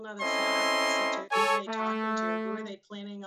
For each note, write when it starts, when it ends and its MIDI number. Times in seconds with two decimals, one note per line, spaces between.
0.21 1.20 60
0.21 1.20 61
0.21 1.20 64
0.21 1.20 69
0.21 1.20 75
0.21 1.20 84
1.31 1.56 69
1.31 1.56 73
1.31 1.56 80
1.69 2.67 57